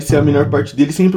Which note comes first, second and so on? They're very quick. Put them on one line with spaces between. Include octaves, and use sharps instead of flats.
B2 F#3 G#2 D3